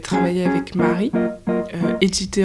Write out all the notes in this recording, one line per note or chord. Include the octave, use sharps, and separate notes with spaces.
F#3 C#4 G#4
F#3 C#4 G#4
F#3 A#3 F4 A#4 D#5
F#3 A#3 F4 A#4 D#5
F#3 A#3 F4 A#4 D#5
F#3 A#3 F4 A#4 D#5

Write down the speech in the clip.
travaillé avec Marie, euh, édité